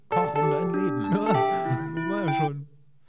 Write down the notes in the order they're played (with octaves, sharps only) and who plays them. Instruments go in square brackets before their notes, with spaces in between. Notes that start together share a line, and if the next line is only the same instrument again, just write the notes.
[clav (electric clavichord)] A4 [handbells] D5
[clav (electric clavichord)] A4
[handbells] G4
D4
A5
[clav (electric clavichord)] A4
[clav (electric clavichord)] G4 [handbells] E5
[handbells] E4
E4
G5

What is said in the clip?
Koch um dein Leben. ich war ja schon.